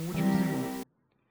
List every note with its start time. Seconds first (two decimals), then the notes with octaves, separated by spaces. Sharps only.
0.14 E3 G3 C4 E4 G4 A#4
0.34 F3